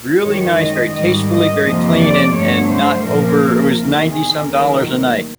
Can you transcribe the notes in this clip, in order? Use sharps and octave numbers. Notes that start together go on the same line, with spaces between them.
F#2 D#3 G#3 C#5
D#5
G#2 D#3 G3 D#5
D#5
F2 C3 F3 A#3
D5
G2 D3 F#3 A3 C#5
C5
A#2 F3 A#3 A#4
E2 C3 D#3
G#4
D#2 D#3 F#3 A3 A#4